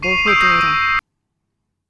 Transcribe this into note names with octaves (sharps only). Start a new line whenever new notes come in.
C#6 C7 D#7 F7
C#6 D#6 E6 G6 C7 D7
A#6